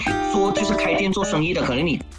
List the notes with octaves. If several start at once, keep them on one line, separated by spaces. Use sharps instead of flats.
D#4 F4 G4 G5 G6
D5 E5 B5
G#3 D5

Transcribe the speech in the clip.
说就是开店做生意的，可能你。